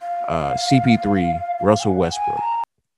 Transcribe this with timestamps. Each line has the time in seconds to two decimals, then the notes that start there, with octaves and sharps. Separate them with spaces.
0.02 F5
1.59 F5
1.80 G#5
1.85 F#5
2.11 G#5
2.37 A#5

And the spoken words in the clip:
uh, CP3, Russell Westbrook,